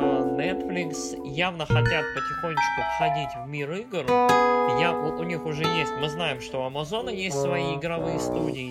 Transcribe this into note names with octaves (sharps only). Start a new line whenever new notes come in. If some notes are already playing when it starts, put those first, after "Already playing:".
C4 C#4 F4 A4 B4 F#5
A#2 A#4 A#5
C4 F#6 A6 A#6
E6 G#6
G#5 A#5 G6 B6 D7
E5 G#5
F5
B3
G#4
A4
F#2
C#3
B1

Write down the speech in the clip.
Netflix явно хотят потихонечку входить в мир игр, я, вот у них уже есть, мы знаем, что у Amazon есть свои игровые студии.